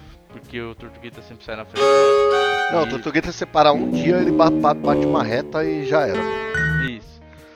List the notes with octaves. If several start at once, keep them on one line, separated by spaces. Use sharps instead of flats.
G#4 C#5
F#5 G5
B1
E2
D#2
D2
G4
A3
D2 D#3 F#6 A#6